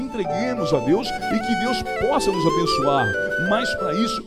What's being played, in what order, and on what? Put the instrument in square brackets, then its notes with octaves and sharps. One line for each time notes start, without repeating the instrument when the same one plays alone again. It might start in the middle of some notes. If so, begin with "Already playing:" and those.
[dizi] A5
[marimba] D5 F#5 [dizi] G5
[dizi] E5
[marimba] B4 D5 [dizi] D6
[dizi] A5
G5
F#5
F#5
E5
F#5
[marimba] A4 C5 [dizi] F#5
[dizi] E5
[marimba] G4 B4 [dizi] F#5
[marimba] E4 G4 [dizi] A5
[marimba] E4 G4 [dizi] B5
[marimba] F#4 A4 [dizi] C6
[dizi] D6
[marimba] C5
[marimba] G4 B4 [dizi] E6
[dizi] G6
[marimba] B4 D5 [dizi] F#6
[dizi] F#6
[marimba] C5 E5 [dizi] G6
[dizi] E6
[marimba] D5 [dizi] F#6
[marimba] A4 C5 [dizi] E6